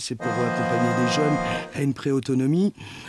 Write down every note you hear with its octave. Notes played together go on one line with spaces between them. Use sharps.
D#3 F3 A#3 B3 C5 D#5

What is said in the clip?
C'est pour accompagner des jeunes à une préautonomie.